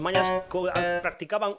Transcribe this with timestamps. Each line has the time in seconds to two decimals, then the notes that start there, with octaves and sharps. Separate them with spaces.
0.15 F#3
0.75 F3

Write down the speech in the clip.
mayas practicaban